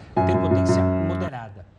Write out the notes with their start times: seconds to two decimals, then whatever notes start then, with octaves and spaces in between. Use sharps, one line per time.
0.16 F#2 G#5
0.34 F#2
0.51 F#2
0.69 F#2